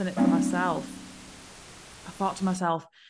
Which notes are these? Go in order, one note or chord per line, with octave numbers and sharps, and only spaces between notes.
F#3 A3 B3 C4 D4 E4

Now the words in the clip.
in it for myself I thought to myself